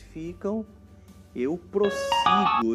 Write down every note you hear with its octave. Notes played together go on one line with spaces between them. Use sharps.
C#5
A#5
F#5 G#5 D6 D#6
G#5 A5 C#6 D#6 E6